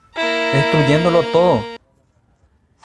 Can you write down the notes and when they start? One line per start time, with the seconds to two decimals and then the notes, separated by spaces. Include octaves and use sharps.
0.17 A#3 E4 A#5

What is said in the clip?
destruyéndolo todo.